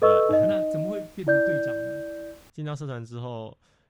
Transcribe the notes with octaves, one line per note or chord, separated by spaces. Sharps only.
A4 B4 D#5 C#6 E6
D#4 D#5
E4 D5 G6